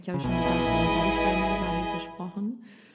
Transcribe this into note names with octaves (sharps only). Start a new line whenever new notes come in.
C#3
B1 B2 E4 G#4 B4 D#5 G#5
B1 B2
A#1 A#2
G#1 G#2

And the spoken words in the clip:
Ich habe schon gesagt, ich habe radikal meine Wahrheit gesprochen